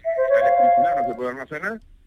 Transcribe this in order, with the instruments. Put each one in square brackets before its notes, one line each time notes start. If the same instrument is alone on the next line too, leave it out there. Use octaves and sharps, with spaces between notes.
[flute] E5
C5
C#5
F5